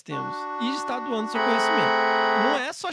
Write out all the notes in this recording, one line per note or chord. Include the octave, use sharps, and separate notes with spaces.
D4 F#4
A3 C4 G#4 F#5 A#5 B5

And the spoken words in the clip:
temos, e está doando seu conhecimento. Não é só